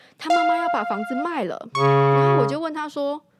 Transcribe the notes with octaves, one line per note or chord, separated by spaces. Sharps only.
F5
C#3 C#6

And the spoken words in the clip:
他妈妈要把房子卖了。然后我就问他说